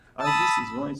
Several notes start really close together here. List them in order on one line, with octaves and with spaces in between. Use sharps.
A5 E6 D#6 B5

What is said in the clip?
as decisões